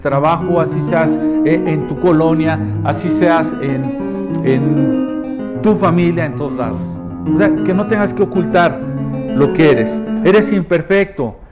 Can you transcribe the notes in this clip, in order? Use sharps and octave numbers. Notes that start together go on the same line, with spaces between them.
D3
F2
F#3
D3
D3
A#3
D#4
D#4
A#3
F#3
G#4
B3
B3
D#3
B3
G#2
G#2
E3
G#3
D#4
E3
B3
B3
C#4
C#4
G3
C#4
E3
A#3
D#4
C4
D#4
C4
C4
G#3
B2
B2
B2
B2
B2
B2
C3
F2
F2
F2
F2
D#3
B2
G#3
B3
B2
B2
B2
A3
C4
C4
C#3
A3
C4
A3
F#3
D4
A3
A3
A3
G#3
C#4